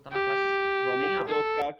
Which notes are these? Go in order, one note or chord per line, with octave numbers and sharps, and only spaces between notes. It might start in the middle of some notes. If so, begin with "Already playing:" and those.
G4
A4